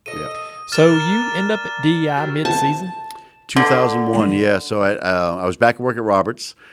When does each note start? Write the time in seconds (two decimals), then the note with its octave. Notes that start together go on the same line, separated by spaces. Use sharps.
0.06 A4 D#5 D#7
0.72 D4 A#4 F6 A6 E7
2.17 F#3 G3 A#4
2.45 A5
3.56 D3